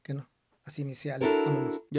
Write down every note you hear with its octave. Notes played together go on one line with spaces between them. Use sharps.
D4 E4 F#4 A4 A#4 C#5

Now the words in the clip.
que no, iniciales, vámonos. ¿Y